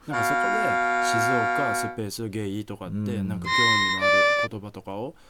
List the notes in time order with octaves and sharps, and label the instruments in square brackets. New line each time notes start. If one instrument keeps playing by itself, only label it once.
[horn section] B2 F5
[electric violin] C6 A#6
D5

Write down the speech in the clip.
なんかそこで静岡スペースゲイとかって、うん。なんか興味のある言葉とかを